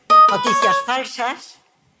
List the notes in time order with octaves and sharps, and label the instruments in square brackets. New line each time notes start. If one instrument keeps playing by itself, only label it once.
[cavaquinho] D#5
B4
C#5
C#5